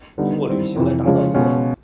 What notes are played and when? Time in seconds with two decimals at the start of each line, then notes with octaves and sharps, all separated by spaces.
0.18 D3 G3 B3 D#4
0.47 D#3 G3 C4 E4
0.76 F2 C3 E3
1.05 C#3 F3 G#3 C#4 F4
1.34 B2 G#3 C#4 F4